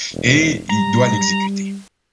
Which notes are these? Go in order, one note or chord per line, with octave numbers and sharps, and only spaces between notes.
E1
G3 A#5